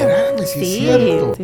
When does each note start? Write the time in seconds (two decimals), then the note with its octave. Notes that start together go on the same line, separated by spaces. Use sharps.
0.01 C#5
0.88 B4
1.10 G#4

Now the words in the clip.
Espérame, sí, Sí, es cierto.